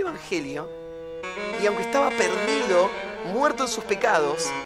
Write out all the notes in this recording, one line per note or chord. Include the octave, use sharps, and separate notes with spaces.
D#3
E3
F#3
G#3
A#3
A#3
A3
G#3
A3
B3
A#3
F#3
G3
G#3
A3
A#3
A#3
A#3
A3
G3
E3
F3
E3
C#3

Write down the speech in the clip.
Evangelio y aunque estaba perdido, muerto en sus pecados,